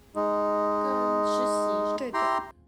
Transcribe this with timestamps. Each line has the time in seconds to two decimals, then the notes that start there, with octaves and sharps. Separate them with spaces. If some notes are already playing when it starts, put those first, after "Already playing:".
0.15 G#3 D#4
2.14 E4 G4 G5 A#5 C6